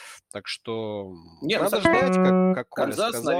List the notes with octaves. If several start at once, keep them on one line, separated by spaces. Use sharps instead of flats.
E4
F#4
F#3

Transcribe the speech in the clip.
Так что Нет, надо ждать, как, как Канзас, Коля сказал.